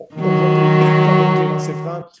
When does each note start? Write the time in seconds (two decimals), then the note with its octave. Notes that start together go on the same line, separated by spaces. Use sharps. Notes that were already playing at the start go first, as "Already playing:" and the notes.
0.15 D#3 F#3